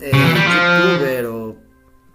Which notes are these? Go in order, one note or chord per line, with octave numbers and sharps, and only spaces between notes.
C#3
E3
G3
F3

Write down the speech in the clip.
eh, youtuber o...